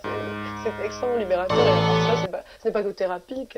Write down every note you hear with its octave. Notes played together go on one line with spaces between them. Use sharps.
G#2
A1 B3 C#4 A4 D5 F#5 A#5 C6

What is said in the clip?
C'est extrêmement libérateur et à part ça, pas, ce n'est pas que thérapeutique.